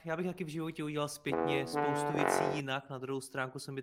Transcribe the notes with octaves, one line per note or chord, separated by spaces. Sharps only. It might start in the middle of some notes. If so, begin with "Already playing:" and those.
E2
D3
F#1